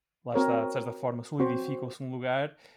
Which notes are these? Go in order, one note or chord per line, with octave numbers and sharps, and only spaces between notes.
C4 F#4 A#4 C#5
C4 F#4 C5